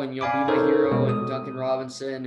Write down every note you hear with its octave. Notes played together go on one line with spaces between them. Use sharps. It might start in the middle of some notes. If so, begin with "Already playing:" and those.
D5 F5 G#5 B5 D6
D#4 A4 A#4 C5 C#5
B2 G#3
D#6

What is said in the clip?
and you'll be my hero, and Duncan Robinson